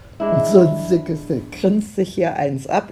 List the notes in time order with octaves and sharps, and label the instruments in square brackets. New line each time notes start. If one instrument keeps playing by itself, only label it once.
[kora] G#3 D4 E4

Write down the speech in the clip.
und sonstiges. Der grinst sich hier eins ab.